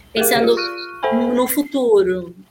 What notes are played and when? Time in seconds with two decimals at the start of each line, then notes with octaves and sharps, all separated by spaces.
0.17 G4 G#4 A#4 F5
0.44 F4
0.57 C#6 F6 F#6 D#7
1.03 A4 C5 E5 G5 G#5 B5